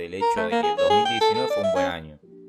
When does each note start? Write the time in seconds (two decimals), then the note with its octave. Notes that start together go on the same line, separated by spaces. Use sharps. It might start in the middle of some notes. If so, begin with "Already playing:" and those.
0.22 A#4
0.37 A3
0.52 A#3
0.63 G#4
0.78 C#5
0.90 G#4
1.05 G5
1.21 A4
1.34 A4
1.50 D5
1.64 E5
1.76 C#4